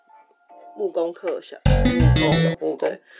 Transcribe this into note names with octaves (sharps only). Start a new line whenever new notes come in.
F#1
B3
B1
D#3
E3